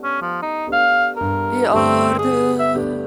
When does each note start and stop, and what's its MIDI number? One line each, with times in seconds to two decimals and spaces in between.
0.04 0.21 61
0.22 0.42 53
0.42 0.67 63
0.72 1.08 77
1.17 1.66 70
1.75 2.18 60
2.18 2.53 68
2.59 2.73 76